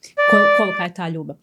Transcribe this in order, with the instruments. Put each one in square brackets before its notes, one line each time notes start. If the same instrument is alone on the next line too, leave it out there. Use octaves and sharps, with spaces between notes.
[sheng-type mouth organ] D5